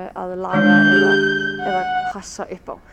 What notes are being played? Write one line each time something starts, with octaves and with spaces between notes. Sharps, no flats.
D#3 G#3 D4 G6
G4 G#4
F#5